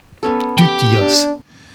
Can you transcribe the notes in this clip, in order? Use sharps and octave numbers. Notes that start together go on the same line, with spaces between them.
B3 C#4 A4
G4 G5
D4